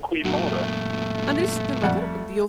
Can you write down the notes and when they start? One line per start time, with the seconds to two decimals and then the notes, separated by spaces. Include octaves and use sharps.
0.24 F#2 A#2 F#3 A3
1.83 F2 G3 F#5